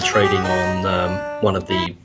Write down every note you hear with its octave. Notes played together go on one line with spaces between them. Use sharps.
F#4
G#4
G4
F#4
D#4
D4
E4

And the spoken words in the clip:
trading on um, one of the